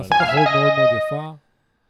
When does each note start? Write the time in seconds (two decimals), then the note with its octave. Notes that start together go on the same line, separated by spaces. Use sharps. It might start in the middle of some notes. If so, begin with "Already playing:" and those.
0.12 G#5
0.20 F5
0.29 E5
0.37 G#5
0.46 D#5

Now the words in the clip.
עשה תחרות מאוד מאוד יפה.